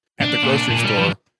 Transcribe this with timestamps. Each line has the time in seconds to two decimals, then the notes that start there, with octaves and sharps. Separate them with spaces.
0.21 D4
0.43 A#2
0.55 D4
0.70 A#2
0.84 G3
0.96 F3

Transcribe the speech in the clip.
at the grocery store